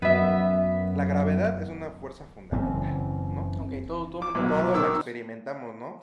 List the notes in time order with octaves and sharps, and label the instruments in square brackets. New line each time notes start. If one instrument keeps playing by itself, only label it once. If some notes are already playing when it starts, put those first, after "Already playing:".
[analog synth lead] F#2 [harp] B3 E5
[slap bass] F#1 C#3 E3 C4
[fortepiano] D6
B1
D#3 D6 E6